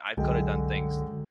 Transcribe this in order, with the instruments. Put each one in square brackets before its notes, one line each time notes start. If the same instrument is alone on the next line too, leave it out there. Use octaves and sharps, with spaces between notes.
[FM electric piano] C2 F#4 [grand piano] F#2 G#3 G5 [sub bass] D3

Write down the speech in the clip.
I could have done things